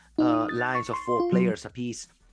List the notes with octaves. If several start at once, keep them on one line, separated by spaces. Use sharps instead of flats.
D#4
D#6
A6
C#6
C6
F4
F#3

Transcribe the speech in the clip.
uh, lines of four players apiece.